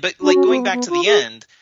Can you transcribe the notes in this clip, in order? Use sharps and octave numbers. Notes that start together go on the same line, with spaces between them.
D4 F#4
C#4
C4
B3
B3
F4
G#4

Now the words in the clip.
But like going back to the end,